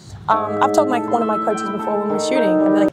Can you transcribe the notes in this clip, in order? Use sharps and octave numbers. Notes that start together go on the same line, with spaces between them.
G#2
E5
A2
A4
C6
E5
G5
E4
A4
D#3
D#4
G3